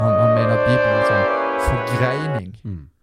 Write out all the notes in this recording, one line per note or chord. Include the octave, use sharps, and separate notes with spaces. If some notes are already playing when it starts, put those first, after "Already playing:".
Already playing: A3 D4 F#4 C#5 D#5
C5 D5
A#3 C#4 E4 G4
B4 C#5
G#3 C#4 F#4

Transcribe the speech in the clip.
Han, han mener at Bibelen er en sånn forgreining Mm.